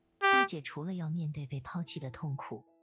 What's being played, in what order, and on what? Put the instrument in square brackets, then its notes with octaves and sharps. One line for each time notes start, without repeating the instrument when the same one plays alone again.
[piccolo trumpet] G4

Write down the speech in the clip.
大姐除了要面对被抛弃的痛苦，